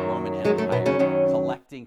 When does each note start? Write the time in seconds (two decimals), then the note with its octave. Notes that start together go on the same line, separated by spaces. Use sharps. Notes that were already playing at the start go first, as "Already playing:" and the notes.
Already playing: F#2 D#3 F#3
0.44 F#2 D#3 F#3 G#3
0.58 A3
0.72 B2 B3
0.86 C#3 C#4
0.99 F#2 D#3 F#3